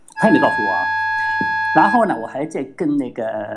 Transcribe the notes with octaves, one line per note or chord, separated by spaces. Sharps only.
A5 G#6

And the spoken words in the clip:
他也没告诉我啊。然后呢，我还在跟那个，